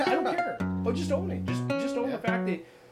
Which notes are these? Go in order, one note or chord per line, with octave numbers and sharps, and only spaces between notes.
F#4
F5
F#2
B2
C#4
F#3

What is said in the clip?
I don't care. Oh, just own it. Just just own Yeah. the fact that